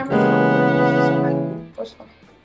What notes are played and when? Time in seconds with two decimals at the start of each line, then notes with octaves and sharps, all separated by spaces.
0.10 C#3 E3 G#3 A#3 B3 G4